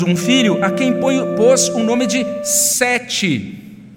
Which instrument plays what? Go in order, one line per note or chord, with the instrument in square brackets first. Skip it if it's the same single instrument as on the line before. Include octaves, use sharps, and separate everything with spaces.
[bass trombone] F3 [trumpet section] D5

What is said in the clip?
um filho a quem pôs o nome de Sete,